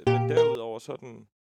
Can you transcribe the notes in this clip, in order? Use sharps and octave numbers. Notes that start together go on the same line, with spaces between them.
A#2 G4
A#4